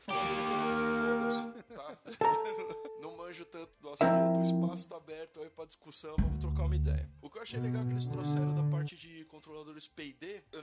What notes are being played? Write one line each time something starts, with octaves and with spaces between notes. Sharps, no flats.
A#3 G4
A#4
A4 A#5
F3 C4 E4 A#4 E5
D2
B2
D3